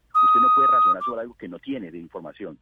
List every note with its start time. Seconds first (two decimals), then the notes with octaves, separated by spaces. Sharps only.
0.14 D#6
1.00 D6